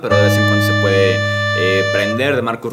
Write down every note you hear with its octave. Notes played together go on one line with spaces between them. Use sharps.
G#2 D5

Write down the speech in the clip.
pero de vez en cuando se puede eh, prender. De Marcus